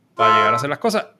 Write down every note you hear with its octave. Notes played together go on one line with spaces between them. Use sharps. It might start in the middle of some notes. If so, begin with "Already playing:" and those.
F4 A4 E5